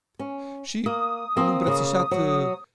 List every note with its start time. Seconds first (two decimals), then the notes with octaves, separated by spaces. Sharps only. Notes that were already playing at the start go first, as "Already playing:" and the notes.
0.19 C#4
0.86 A#3 D#6
1.37 A#3 C4
1.67 C#3 A#3
2.11 F#3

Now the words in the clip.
Și am îmbrățișat uh,